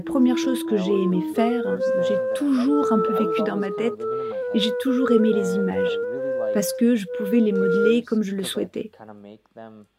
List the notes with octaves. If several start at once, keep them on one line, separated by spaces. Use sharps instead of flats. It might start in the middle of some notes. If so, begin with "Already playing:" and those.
E4
E4
F4
D#4
G#4
A#4
B4
C5
A4
G#4
A4
C5
B4
B4
A#4
A4
B4
A#4
B4
A#4
B4
C5
B4
A#4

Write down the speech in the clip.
première chose que j'ai aimé faire. J'ai toujours un peu vécu dans ma tête et j'ai toujours aimé les images parce que je pouvais les modeler comme je le souhaitais.